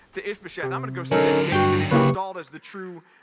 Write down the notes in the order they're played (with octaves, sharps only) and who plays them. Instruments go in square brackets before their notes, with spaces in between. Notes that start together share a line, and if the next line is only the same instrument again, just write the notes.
[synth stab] C3
[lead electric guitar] D3 F#3 [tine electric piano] C#4 D#4 A4 [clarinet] A#4
[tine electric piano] G2 [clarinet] F#4 [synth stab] G5
[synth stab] C#3 A#3 E4 [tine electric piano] G4 B4 [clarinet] C#6